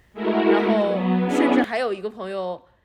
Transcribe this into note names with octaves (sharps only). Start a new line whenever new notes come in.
G#3 A3 E4 F#4 A#4
F#3 B3
B3 C#4 D4 E4 G#4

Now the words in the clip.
然后甚至还有一个朋友